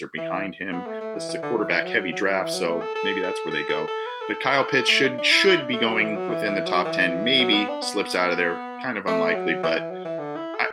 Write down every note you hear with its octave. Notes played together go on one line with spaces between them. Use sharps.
E3
B3
A3
A3
E3
E3
D3
E3
E3
F#3
F#3
E3
F#3
A3
A4
A4
A4
A4
A4
A4
B4
A4
A4
B4
A4
A4
A3
D4
D4
E4
E4
D4
A3
F#3
E3
F#3
E3
E3
F#3
E3
F#3
B3
D4
B3
A3
F#3
E3
E3
F#3
E3
D3
E4
A4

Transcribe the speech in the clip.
are behind him. This is a quarterback heavy draft, so maybe that's where they go. But Kyle Pitts should should be going within the top 10, maybe slips out of there. Kind of unlikely, but I,